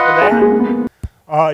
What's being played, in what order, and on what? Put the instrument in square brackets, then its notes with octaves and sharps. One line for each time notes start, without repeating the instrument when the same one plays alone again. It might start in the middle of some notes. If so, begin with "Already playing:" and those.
Already playing: [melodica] F4 B4 D#5 F#5
[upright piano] G#4
A#3
G#3
A#3
B3
A#3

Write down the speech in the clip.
for that. Uh,